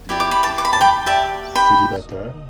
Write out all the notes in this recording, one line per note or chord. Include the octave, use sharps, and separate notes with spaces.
E4 G4 D5
D6
B5
A5 D6
D6
B5
A5
G5 B5
G4 D5 E5 A5
G5 B5